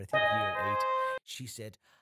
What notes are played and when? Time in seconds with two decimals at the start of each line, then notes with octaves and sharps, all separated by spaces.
0.13 D#5 G#5
0.56 C5